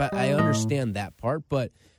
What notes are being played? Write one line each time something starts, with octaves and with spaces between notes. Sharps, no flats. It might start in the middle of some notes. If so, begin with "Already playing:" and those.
Already playing: D#5
G3
A2 D#5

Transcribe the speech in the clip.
I, I understand that part, but